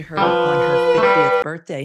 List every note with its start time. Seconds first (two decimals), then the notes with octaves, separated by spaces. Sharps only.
0.17 G3
0.22 F3 B4
0.98 A3
1.03 G3